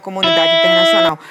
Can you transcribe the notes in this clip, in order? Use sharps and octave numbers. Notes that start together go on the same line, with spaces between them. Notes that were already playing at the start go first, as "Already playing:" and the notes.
E4